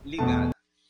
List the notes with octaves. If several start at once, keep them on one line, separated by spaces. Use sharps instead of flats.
E2 B2 A3 A5